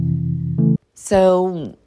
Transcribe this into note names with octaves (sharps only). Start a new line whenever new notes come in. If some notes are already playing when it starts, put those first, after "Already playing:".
Already playing: F2 C3 E3
C#3 E3 A3